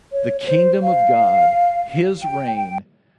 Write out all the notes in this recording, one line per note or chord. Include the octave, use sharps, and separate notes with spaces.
C#5
C5
F5
G5
G5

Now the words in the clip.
the kingdom of God, His reign,